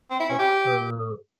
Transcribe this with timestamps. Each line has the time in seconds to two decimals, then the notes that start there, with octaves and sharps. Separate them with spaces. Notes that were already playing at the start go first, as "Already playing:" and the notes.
0.11 C4
0.20 E4
0.30 C#4
0.39 G4